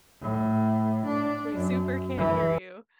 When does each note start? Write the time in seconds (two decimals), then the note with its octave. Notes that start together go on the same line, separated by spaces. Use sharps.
0.21 A2
1.06 D4
1.56 F#2
2.17 E3